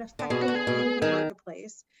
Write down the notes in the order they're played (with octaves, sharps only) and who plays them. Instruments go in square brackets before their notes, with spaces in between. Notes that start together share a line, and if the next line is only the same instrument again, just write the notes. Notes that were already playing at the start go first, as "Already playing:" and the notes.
[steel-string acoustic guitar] D3
[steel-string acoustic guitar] B2 [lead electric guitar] G#4
[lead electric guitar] F#4
[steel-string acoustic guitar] D3
[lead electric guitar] G#4
[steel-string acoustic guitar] B2
[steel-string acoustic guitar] D#3 [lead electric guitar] G#4